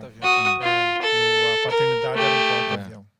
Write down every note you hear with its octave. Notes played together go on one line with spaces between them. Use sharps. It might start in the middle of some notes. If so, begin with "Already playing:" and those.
F#4 D#6
F4
A4
A#4
A3 G4